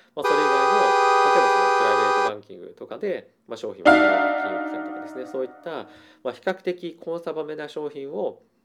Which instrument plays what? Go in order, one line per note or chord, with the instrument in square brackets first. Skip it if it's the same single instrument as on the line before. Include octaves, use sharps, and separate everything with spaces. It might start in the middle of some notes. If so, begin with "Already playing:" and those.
[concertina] G4 G#4 B4 G5 D#6
[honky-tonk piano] D4 D#4 F#4 E5 F5